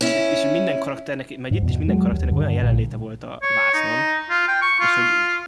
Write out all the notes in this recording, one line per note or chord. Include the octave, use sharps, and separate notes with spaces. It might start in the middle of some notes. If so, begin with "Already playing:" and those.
C#4 E4
G#2
E2 B2
F#3 G#3
D#2
G2 D3
A#1 A#2
C#5
D#4
F4
G5
C#6
F4